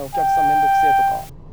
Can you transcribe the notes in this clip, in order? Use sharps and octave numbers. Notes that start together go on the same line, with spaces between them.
G5